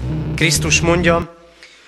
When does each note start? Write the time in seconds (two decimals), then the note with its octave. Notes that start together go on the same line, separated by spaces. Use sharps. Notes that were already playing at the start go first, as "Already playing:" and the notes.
Already playing: C2 B2
0.10 D#3
0.25 D#3
0.40 D3
0.55 F1 D#2 D3 D#3
1.02 F3